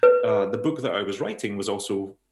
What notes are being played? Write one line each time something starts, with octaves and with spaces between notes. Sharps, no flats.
B4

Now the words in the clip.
uh, the book that I was writing was also